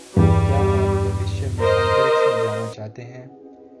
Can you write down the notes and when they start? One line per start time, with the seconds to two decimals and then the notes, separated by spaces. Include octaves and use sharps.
0.17 E2 G2 G3
1.60 A#4 C5 D#5